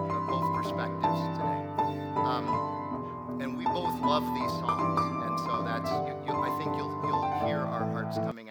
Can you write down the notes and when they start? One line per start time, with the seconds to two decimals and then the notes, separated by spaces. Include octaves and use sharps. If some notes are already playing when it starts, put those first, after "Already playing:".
Already playing: G2 E3 B5
0.10 C6
0.28 G2 E3 C6
0.42 B5
0.54 C6
0.65 G2 E3
1.03 G2 E3 A5
1.41 G2 D3
1.78 G2 D3 A5
2.16 G2 D3 B5
2.48 B5
2.53 G2 D3 C6
2.91 E2 B2
3.28 E2 B2
3.65 E2 B2 A5
3.85 A5
4.03 E2 B2 B5
4.40 G2 E3 C6
4.69 D6
4.79 G2 E3 C6
4.97 D6
5.16 G2 E3
5.46 C6
5.54 G2 E3 D6
5.84 E5
5.91 G2 D3 F#5
6.28 G2 D3 A5
6.34 C6
6.38 B5
6.48 C6
6.66 G2 D3
7.03 G2 D3 C6
7.13 A5
7.22 G5
7.32 F#5
7.40 A2 E3 D5
7.79 A2 E3
8.16 A2 E3